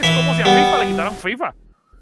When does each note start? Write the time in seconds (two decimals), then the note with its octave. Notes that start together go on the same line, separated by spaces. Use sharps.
0.03 E3 E5
0.45 G3 B3